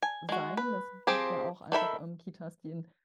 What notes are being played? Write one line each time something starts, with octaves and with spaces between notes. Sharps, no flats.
G#5
G#3 F#4
B4
F3 C4 G4 G#4
D#3 A4 E5 B5